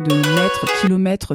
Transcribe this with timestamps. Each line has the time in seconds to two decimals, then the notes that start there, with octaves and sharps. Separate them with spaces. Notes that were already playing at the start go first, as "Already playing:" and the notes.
Already playing: B3 F#4
0.10 C#5
0.24 B4
0.37 C#5
0.67 B3 G#4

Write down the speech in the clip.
de mètres, kilomètres